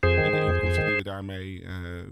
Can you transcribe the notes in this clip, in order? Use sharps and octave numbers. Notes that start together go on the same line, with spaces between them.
F2 G#4 C5
D#3
D#3
F2
F2
D#3